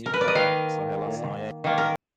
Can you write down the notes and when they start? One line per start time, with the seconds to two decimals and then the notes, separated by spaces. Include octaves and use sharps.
0.06 A#4
0.13 B4
0.21 D5
0.28 D#5
0.35 D#3 A#3 F5
1.64 D#3 A#3
1.78 A#4